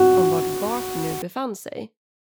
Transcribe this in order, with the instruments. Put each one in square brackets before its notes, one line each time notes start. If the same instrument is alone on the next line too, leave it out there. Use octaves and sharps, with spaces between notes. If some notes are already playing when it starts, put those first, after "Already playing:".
Already playing: [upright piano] F#4